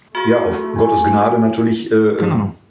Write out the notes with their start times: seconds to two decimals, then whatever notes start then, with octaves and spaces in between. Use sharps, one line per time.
0.15 A3 F4 F#4 G#4
0.76 G#5
1.22 E5